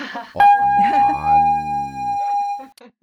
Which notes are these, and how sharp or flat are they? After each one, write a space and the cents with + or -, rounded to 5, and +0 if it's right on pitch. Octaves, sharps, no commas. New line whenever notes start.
G#5 -40